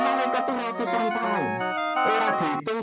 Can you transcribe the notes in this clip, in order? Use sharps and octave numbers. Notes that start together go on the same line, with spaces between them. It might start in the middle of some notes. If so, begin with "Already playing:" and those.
Already playing: A#3 F#4 D#5
C4
F#3
D#5
F4 F5
F#5
F#3 F#5
G#5
D#4 F#5
F5
C4 F#5
F#5
C#5
F#4 D#5